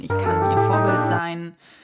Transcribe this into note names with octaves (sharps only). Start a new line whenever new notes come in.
G2 A#4
F#2 A4
G2 G4
A2 G4
D#4
D4
A#2
A2